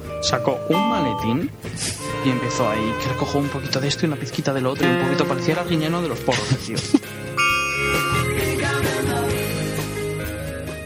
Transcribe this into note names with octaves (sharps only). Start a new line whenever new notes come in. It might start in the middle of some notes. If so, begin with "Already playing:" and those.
D5 D6
G#3 C#4 D5 A5 D6 G7
B4
D3 C5
F3
D6 F6 C#7 D#7 F7